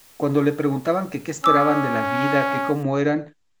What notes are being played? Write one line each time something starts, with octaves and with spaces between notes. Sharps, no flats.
C#4 D6 E6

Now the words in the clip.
cuando le preguntaban que qué esperaban de la vida, que cómo eran,